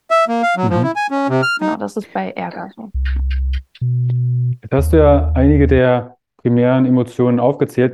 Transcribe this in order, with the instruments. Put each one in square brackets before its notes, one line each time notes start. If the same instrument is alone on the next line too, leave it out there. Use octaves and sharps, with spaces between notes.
[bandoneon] E5
A#3
F5
F#3
F3
E4
G#5
C#4
C3
F6
D#4
[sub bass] C2
B2
D#2